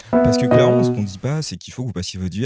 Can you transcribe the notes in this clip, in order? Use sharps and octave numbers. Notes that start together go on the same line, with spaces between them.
B3 E5
B2 D#5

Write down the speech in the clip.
Parce que clairement, ce qu'on dit pas, c'est qu'il faut que vous passiez votre vie